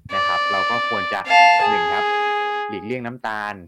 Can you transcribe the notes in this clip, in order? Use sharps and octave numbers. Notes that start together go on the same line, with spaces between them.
D5
F5 A5
G#4